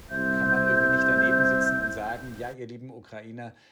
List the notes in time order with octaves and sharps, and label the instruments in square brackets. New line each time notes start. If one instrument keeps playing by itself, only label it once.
[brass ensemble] C2 C5 E5 [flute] G6